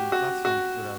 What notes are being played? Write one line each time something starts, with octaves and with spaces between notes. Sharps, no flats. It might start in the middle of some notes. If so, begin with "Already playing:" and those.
Already playing: F#4 G4
F#4
F#4